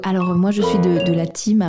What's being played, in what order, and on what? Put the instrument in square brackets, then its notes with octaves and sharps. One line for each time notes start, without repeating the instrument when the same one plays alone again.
[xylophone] C#6 E7
[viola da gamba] F2 [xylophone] A4 A#4 B5
[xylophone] C#5 F7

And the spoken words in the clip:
Alors moi, je suis de, de la team.